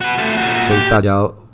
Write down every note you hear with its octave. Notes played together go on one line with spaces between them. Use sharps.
F#4 B4
A3 F4
A#2 F#4
G4